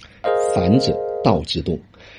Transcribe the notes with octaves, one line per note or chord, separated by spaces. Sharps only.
G#4 A#4 C5 D#5 F5